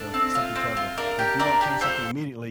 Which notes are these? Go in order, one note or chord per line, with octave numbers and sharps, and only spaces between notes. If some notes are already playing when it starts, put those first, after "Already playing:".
Already playing: D4 A4
C4
F4
C4
F4
D4 A#4
G4
D4 A#4 D5
G4
F4 A4 C5